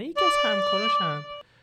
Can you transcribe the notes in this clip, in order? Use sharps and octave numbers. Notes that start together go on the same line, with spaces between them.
D5